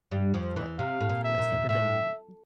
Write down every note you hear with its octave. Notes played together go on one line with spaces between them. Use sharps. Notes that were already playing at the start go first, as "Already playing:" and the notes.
G2 G3
F2 F3
E2 E3
C3 F5
A2
A#2
E5
A#2
A2 E5